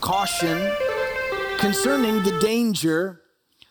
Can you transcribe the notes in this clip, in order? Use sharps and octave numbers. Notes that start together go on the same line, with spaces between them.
F5
C5
D5
C5
A4
C5
C5
G4
G4
A4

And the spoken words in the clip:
caution concerning the danger